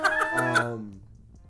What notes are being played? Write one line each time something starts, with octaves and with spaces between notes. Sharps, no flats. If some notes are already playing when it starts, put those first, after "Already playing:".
Already playing: D#4
G#5
A5
E4
G#5